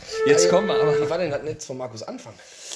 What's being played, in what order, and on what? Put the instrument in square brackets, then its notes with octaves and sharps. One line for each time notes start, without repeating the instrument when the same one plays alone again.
[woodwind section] A4